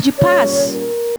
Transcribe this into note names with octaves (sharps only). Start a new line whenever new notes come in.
A#2 G3 C#4 C#5
A#4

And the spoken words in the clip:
de paz.